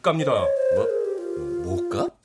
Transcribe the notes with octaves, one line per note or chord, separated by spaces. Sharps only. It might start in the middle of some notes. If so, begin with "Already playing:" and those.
C5
D#5
C#5
C5
A#4
G#4
G4
F4